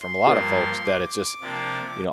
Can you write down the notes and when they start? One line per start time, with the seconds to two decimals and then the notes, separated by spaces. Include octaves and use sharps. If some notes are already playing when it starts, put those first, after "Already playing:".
Already playing: C6
0.31 G2 F3 A#3
0.85 D6
1.41 C3 F3 A#3 D4